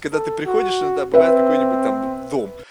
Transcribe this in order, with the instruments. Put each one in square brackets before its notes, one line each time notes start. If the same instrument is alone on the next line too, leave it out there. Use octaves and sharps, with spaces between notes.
[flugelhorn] A4
F#4
[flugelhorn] C4 [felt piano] B4 E5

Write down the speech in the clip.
когда ты приходишь, иногда бывает какой-нибудь там дом,